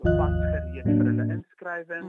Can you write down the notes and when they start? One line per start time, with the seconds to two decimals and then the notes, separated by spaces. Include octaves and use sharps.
0.04 G#1 D#2 F3 F4 D#5 F#6
0.84 A2 F#3 A#3 D4